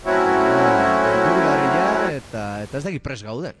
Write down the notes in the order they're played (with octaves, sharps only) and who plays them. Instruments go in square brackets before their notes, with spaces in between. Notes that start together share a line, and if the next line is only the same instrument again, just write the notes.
[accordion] F#3 A3 C4 C#4 E4 F#4